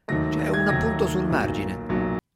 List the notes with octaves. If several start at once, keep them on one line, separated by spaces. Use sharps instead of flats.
D#2 D#3 F#3 A3 A#6
A#6
G#6
D#2 D#3 F#3 A3 A#6
B1 A#2 F#3
B1 A#2 F#3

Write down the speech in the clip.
C'è un appunto sul margine.